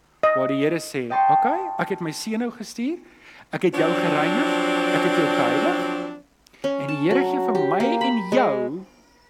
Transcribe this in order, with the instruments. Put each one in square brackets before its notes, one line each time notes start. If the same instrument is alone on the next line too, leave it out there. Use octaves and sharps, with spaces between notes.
[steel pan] D#5
[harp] D#5 G5 A5 C6 C#6
[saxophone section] F3 F#3 C4 D4
[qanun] C#4
A5
F#3
G4
A#3
B5
G#3